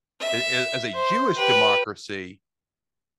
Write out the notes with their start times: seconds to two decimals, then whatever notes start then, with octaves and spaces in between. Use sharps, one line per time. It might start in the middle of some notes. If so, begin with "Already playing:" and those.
0.20 E5
0.94 C5
1.36 G4 B4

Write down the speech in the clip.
as a Jewish democracy?